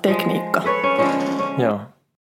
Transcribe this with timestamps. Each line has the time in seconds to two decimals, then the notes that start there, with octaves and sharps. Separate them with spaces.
0.08 F3 G#3
0.64 A4 B4 C#5
0.83 C#4
0.98 D3 F3 G#3 C#4
1.39 C#4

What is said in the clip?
tekniikka. Joo.